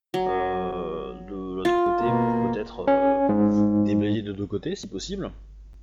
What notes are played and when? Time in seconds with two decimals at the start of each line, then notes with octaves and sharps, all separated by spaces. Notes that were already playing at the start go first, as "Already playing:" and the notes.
0.14 F#3
1.65 F4
2.01 B2 A#3
2.88 C#4
3.29 G#2